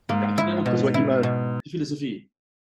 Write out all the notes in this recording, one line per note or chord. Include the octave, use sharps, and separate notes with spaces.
G#2 A#3
E4
B2
E4
B2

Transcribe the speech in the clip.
Ja, Erklär mal kurz das war immer die Philosophie